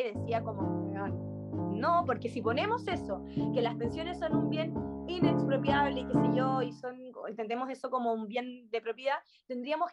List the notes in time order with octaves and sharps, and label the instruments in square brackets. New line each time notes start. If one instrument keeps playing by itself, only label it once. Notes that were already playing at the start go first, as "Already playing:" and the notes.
[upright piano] G#1
G#2 F3
G#1
G#2 F3
G#1
G#2 F3
C#2
C#3 F3 A3 D4
C#2
C#3 F3 A3 D4
C#2
C#3 F3 A3 D4
C#2
C#3 F3 A3 D4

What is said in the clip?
y decía como, bueno, no, porque si ponemos eso, que las pensiones son un bien inexpropiable y qué sé yo, y son, entendemos eso como un bien de propiedad, tendríamos